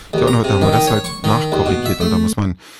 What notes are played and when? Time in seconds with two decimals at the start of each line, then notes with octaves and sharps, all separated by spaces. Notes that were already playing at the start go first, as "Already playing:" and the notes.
0.13 D#2
0.28 A#5
0.44 C3
0.62 D#3
0.73 D#3
0.87 C#5
1.04 C#6
1.24 D#3
1.52 D#2
1.66 B2
1.86 E5
2.01 A3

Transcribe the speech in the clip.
Ja, und heute haben wir das halt nachkorrigiert und da muss man